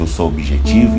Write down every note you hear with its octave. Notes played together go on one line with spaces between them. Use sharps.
A3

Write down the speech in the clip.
eu sou objetivo